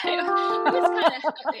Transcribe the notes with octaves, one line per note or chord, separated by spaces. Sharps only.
F4
G4
A4
F4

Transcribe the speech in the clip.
I, I was kind of,